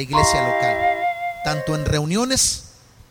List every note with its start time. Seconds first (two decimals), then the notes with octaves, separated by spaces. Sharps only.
0.13 E4 G4 D#5 F5 A#5 C6 C#6
1.44 C5 C#5 D#5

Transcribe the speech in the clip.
iglesia local, tanto en reuniones